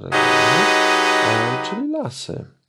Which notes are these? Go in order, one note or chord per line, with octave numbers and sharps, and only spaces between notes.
F#3 D#4 G4 G#4 B4 D#5